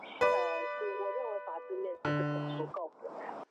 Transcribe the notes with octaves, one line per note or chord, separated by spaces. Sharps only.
B4 D5
D3